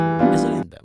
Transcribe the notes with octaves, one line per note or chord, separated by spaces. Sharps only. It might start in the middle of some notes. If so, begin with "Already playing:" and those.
Already playing: E3 G3
G3 B3 D4 F4